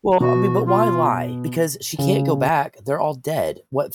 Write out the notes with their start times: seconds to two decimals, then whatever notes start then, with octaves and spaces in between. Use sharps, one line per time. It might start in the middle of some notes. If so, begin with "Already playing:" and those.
0.20 B2 F#4
0.65 F4
1.99 C#3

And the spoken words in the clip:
well i mean but why lie because she can't go back they're all dead what